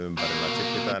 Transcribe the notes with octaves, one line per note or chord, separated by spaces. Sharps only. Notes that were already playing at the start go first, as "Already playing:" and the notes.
B2 A#3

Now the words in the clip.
ympärillä. Sitten pitää